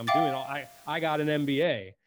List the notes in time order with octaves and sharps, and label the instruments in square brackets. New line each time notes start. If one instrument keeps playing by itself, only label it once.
[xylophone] E5 F5 G5 D6 A6